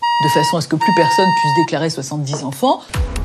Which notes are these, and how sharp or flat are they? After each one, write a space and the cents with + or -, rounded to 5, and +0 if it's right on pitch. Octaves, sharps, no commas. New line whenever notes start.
A#5 +30
A#5 -5